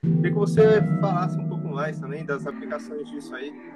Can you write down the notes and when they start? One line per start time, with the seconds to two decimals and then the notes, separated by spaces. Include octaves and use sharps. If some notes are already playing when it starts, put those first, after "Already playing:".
0.03 D3 E3 A3 B3 G4
0.57 D3 D#3 F#3 E5 F5